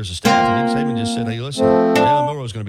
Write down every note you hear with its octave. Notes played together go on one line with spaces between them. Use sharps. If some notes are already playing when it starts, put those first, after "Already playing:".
A#3 C4 F4
F3 A3 C4
D4